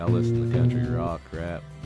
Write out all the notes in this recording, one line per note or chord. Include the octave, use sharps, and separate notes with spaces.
A#2
B2